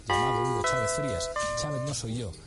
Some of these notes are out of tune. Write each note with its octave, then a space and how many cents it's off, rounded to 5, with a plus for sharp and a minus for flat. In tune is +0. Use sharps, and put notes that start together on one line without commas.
F4 +45 G#4 -45 B5 -15
B4 +35 E5 +0
D5 +30 C6 +0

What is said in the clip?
llamado Hugo Chávez Frías. Chávez no soy yo,